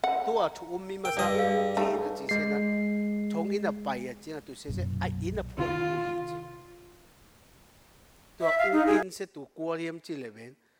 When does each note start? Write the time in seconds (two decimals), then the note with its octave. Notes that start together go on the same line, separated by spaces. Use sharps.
0.04 F#5
0.37 A#5
1.05 A#4 G5
1.17 G2 D5 D#5 E6
1.35 G#4 F5
1.77 A3 D#4 G#4 A5
2.29 G#3 C7
4.68 B1 F#2 A#2
5.58 C3 D#3 F4
8.41 E5
8.58 F5
8.73 D#4
8.87 G#4